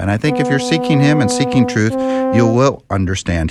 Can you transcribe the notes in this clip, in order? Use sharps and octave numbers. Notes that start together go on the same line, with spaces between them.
B3
B3
C4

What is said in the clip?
And I think if you're seeking him and seeking truth, you will understand.